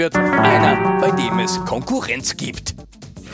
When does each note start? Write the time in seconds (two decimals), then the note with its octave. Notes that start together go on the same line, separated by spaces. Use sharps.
0.15 F#3 D4
0.33 C#4
0.38 A2
0.45 G4
0.50 F#4
0.61 F#3
0.67 G4
0.85 F#3
1.09 F#3
1.32 F#3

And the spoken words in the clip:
wird. Einer, bei dem es Konkurrenz gibt.